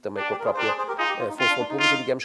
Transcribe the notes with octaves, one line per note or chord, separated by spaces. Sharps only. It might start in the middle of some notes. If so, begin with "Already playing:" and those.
D4 G4
G4
A#4
F4 G#4
C5
D4 G4 A#4
G#4 C5
G#4 C5
G4 A#4
D#4 F4 G#4
G4
F4
D#4
C4 F4
D4
D4
D#4
F4